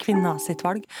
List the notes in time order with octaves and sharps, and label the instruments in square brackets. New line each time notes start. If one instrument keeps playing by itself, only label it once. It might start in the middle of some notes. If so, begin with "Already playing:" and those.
[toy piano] C#4 D#4 G4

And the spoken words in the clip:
kvinna sitt valg,